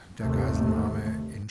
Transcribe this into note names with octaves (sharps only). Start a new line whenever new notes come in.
G1 D#2 C3 A3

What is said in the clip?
der Geiselnahme in